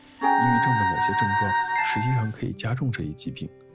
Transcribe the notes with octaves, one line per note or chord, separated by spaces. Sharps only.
C#4 F#4 G#4 G5 A#5 G6
A5 C7